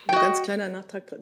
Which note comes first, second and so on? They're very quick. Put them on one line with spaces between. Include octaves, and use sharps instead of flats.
G5 F#4 D#5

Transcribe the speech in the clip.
Nur ganz kleiner Nachtrag.